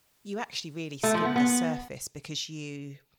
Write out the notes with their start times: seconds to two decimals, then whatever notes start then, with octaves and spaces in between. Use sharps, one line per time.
1.03 A3
1.14 F3
1.25 B3
1.36 B3